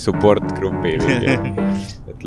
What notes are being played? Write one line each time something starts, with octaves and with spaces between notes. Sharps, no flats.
F#2 D3 F#3
F#2 D3 F#3
F#2 D3 F#3
F#2 D3 F#3
G2 E3 G3
G2 E3 G3